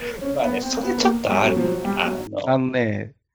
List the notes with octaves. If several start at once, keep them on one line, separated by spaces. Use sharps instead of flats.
C#4
B3
C4
B3
B3
A#3
G3
F#3
F3
F#3
G3
F#3